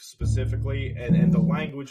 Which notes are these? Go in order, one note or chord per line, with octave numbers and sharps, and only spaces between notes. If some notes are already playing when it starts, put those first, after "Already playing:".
C#2 A2
C3 E3 F#3 A3